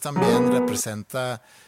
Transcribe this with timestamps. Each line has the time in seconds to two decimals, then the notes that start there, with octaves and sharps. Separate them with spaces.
0.16 F#3
0.22 G#4
0.27 A#3
0.33 B3